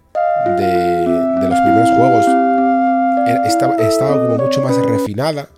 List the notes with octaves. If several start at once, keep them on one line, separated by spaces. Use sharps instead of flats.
D#5 F5
F4
F5
F4
C4 E5
C4
F5
E4
G4
C4
C4
C4
D5
E4
A4 E5
C4 D#5
C#5 D5
C#4 B4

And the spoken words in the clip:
de, los primeros juegos estaba, como mucho más refinada.